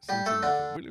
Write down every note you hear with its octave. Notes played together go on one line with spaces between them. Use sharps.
G3 G4
A3 A4
D3 D4